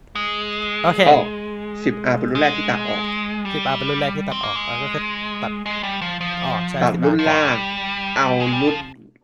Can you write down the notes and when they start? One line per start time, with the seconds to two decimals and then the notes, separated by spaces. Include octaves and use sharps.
0.15 G#3
2.35 G#3
3.45 G3
4.31 C4
4.43 A#3
4.55 G#3
5.66 G#3
5.83 G3
6.02 F3
6.21 F3
7.19 F3
7.31 G3
8.40 G#3
8.53 G3
8.67 F3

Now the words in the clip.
โอเคอ๋อ 10R เป็นรุ่นแรกที่ตัดออก 10R เป็นรุ่นแรกที่ตัดออกแล้วก็คือ ตัด อ๋อใช่ตัด 10R รุ่นก่อล่าง เอารุ่น